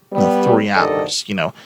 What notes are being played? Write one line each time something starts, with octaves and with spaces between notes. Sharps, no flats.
G3 B3
D2 G2 D#3 A4 D5 D#5